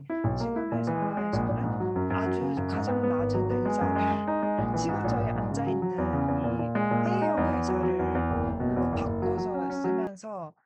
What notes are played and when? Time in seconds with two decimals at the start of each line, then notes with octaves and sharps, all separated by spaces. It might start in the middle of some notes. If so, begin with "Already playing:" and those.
0.10 E4
0.24 B1
0.40 A#3
0.56 E4
0.72 A#2
0.87 E3
1.02 G#3
1.17 G#3
1.33 A#1
1.49 A#1
1.63 G#2
1.80 F#3
1.96 F#2
2.10 F#2
2.26 F#3
2.41 C#3
2.57 F#2
2.72 G#2
2.88 B3
3.03 B3
3.18 G#1
3.35 F#3
3.50 B3
3.65 G#3
3.81 F#2
3.96 G#3
4.11 G#3
4.27 D#4
4.43 G#3
4.58 A#1
4.74 E3
4.89 G#2
5.04 A#1
5.20 A#1
5.35 G#2
5.51 C#3
5.67 F#3
5.82 F#3
5.98 E2
6.13 C#3
6.28 E2
6.44 A#2
6.59 A#2
6.75 G#3
6.91 A#2
7.06 G#3
7.22 D#4
7.37 E2
7.53 E2
7.68 F#3
7.83 F#3
7.99 E2
8.15 E2
8.30 F#1
8.46 F#1
8.60 B2
8.76 E2
8.92 F#1
9.07 F#1
9.22 F#3
9.38 F#3
9.54 C#4
9.70 C#4
9.84 F#3